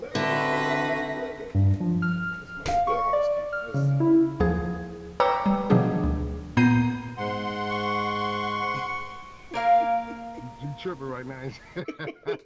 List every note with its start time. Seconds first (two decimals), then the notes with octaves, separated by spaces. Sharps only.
0.15 D3 C4 D#4 F#4 B4 E5 A#6
1.55 G2
1.80 F3
2.02 F6
2.68 F5
2.87 C#6
3.13 D5
3.53 F6
3.74 C#3
4.00 E4
4.40 D#2 F3 G#4
5.20 B4 C#5 G5 A#5 D6 E6
5.46 G3
5.70 B2 D#3 F3 F#3 D4 G#4
6.04 D2
6.57 A#2 B3 A#5 G6 C7 D#7
7.17 G#2 F#5 C6
7.70 C#6
9.54 A#3 A#4 F5